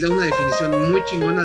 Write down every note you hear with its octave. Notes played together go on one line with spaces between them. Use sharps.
A#4
C5
D#5
C#5
A#4
G#4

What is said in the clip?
da una definición muy chingona